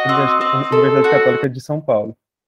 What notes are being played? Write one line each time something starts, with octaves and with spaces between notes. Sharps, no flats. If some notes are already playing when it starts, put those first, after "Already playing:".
Already playing: F#4 D#5
C4
C4
A4
F#4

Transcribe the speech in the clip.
Universidade Católica de São Paulo.